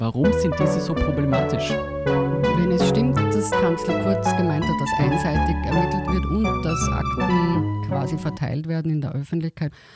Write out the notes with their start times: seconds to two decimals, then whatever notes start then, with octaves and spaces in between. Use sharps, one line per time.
0.24 E2 B4
0.52 D5
0.60 D3 F#3 C#5
0.96 E2 D5
1.33 D3 F#3 E5
1.69 D2 C#5
2.06 C#3 F#3 B4
2.43 D2 B4
2.80 C#3 F#3
3.16 G#2 A4
3.52 F#3 B4
3.89 G#2 E5
4.26 F#3 G#5
4.62 D2 B5
4.86 A5
4.99 D3 F#3
5.11 G#5
5.35 D2 G#5
5.71 D3 F#3 A5
6.08 C#2 D6
6.44 B2 F#3 D6
6.69 E6
6.81 C#2 D6
7.05 D6
7.17 B2 F#3 A5
7.30 B5
7.55 G#2
7.91 F#3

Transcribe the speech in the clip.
Warum sind diese so problematisch? Wenn es stimmt, dass Kanzler Kurz gemeint hat, dass einseitig ermittelt wird und dass Akten quasi verteilt werden in der Öffentlichkeit,